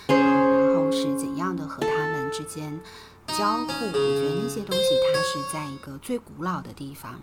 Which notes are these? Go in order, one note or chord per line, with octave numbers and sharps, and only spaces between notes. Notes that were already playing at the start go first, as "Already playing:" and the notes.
C#4 G#4 C5
A4
D#4
C#4
C#3
C5
C#5